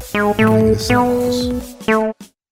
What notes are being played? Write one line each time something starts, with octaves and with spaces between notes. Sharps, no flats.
G#3
A3
B3
A3